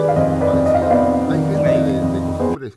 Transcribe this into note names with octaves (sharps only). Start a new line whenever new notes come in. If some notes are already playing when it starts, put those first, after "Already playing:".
Already playing: D#3 G4 G#4 B4 D5
F5
F2 C5 D#5
B4 D5
F2
D#5
F5
C5 D#5
B3 D5 F5
D#3
D5
F2 C5 D#5
F2
B3 G#4 C5